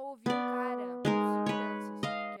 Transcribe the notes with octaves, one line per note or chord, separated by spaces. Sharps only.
B3 D5
G#3 D#4 A#4
B4 C#5
D#5 F5